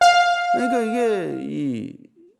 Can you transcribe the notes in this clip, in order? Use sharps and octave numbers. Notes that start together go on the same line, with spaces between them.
F5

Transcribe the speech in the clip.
그러니까 이게 이